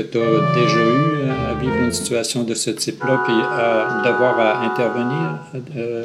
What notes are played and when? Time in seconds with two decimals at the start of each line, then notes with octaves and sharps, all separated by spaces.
0.21 C#3 E3 F#3 D5
0.78 D3
1.29 D2 B2 D3 G4
1.66 F2 F3 A3 A#4
3.01 F#4 G#4 B4 B5 F6 F#6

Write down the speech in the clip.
tu as déjà eu euh, à vivre une situation de ce type-là, puis à devoir à intervenir? euh,